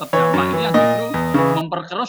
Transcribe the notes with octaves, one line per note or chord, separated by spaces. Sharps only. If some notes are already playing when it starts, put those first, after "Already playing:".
E3 C#5
F#2
E3
A#2 D#5
E2
C#3 E3